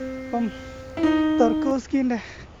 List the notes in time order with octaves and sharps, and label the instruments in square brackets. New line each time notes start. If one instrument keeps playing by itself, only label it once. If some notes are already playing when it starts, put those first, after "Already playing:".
Already playing: [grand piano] C4
E4
D#4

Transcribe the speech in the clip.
ഇപ്പം തെർക്കോസ്കിന്റെ